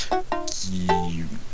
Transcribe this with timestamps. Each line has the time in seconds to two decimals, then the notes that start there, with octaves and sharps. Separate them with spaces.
0.11 E4 F#4
0.32 D#4 F4
0.89 G4 A4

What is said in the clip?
qui